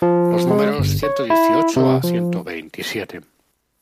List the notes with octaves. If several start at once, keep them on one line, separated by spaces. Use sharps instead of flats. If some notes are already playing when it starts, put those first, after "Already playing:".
F3
G#3
G1
C#5
E4
C3
F3